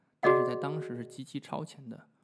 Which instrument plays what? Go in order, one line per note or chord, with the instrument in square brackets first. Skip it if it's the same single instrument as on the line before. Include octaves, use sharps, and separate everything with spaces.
[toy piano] F#4 G#4 D5 D#5 F#5